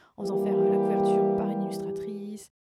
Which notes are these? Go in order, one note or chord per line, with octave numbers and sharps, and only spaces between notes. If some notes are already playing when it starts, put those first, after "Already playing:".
E3 G3 A#3 G4